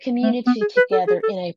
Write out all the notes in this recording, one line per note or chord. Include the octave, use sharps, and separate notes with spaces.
A3
B3
G#4
B4
A4
G#4
A4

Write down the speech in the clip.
community together in a